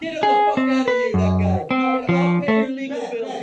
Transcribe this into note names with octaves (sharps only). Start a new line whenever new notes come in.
G#4
C4
B4
F#2
C4
F3
A3